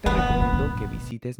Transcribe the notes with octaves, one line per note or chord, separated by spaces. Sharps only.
D3 B3
D3
C#3
B2
B2